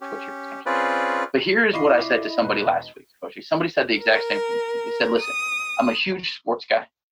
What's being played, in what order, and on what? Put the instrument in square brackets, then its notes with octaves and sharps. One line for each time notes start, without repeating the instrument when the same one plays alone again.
[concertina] C#4 G4
C4 C#4 F4 G#4 B4 D5
[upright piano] C2 F4 C#6 [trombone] E4 [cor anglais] D5 [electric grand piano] D#5 B5 C7
[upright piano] E1 D#4 [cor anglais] B4
[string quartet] A#4
D#6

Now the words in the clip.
Twitch here for this conversation. But here's what I said to somebody last week. Somebody said the exact same thing. They said, "Listen, I'm a huge sports guy,